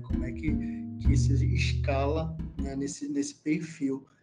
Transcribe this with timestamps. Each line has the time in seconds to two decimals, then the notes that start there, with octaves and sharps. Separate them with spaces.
0.10 D#2 E4
0.48 G#2 A#3
1.05 D#2 B2
2.39 E3
2.59 F3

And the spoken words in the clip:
Como é que, que se escala né, nesse, nesse perfil.